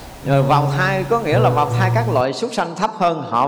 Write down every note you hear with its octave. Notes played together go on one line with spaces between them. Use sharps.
C#3
B2
A#2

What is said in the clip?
ờ, vào thai, có nghĩa là vào thai các loại súc sanh thấp hơn, họ